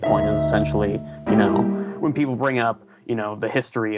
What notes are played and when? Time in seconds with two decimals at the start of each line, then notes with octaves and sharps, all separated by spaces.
0.04 D2 D#4 E5
1.26 G3 G#3 A#3 E4 G4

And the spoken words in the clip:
point is essentially, you know, when people bring up, you know, the history